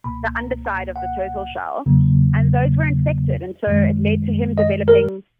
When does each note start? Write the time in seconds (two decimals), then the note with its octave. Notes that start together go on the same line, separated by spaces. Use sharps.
0.04 C#2 B2 A#3 B5
0.35 A#5
0.65 A#5
0.96 F#5
1.86 E2 C#3 F#3 A#3
3.67 F#2 D#3 G#3
4.58 D#5
4.88 A#4